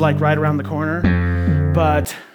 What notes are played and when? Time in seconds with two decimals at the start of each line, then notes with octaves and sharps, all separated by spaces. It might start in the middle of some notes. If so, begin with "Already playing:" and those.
Already playing: G2 D3
1.04 F2 F3
1.47 D3